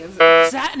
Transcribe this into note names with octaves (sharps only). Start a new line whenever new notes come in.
E3